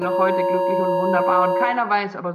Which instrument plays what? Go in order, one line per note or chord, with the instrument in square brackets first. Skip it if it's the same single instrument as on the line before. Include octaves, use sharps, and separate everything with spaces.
[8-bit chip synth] F4 C#5 A#5